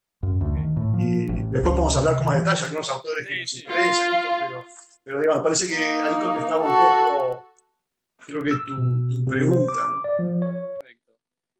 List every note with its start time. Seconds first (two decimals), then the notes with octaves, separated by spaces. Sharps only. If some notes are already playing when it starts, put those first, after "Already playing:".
0.23 F#2
0.41 D2
0.56 D#3
0.77 A2
0.94 F3
1.29 A1
1.63 C#2
1.96 C3
2.20 D#3
2.34 E3
3.71 F4
5.74 A#3 D#4
6.61 F#4 A4
8.51 E6
8.78 B2
9.27 C3
9.51 C5
9.68 D6
10.04 D5
10.19 F3
10.42 C#5